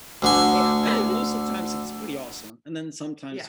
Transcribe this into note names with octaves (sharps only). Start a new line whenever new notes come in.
D2 D3 G#5